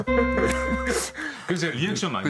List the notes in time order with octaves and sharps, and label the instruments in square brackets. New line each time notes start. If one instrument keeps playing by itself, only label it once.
[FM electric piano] C2 B3 [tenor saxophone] C5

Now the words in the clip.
그래서 제가 리액션 많이.